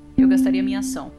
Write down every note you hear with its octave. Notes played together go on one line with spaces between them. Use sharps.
C4